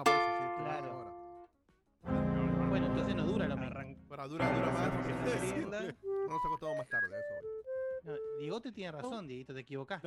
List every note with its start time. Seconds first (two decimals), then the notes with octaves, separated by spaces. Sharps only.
0.06 F4 A4 D6
2.06 A#1 E2 D3 F3 G#3 C4
4.39 B1 C3 C#5 A5 C7
6.04 G4
6.30 B5
6.64 D#5
6.91 G#6
7.12 D5
7.42 A4
7.66 C5
8.06 A4